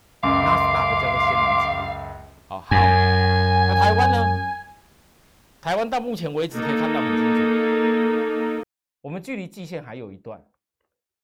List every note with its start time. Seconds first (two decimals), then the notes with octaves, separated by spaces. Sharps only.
0.23 C#2 F#2 F5 C6 D6
2.71 F#2 G#5
6.53 A#3 D#4 A4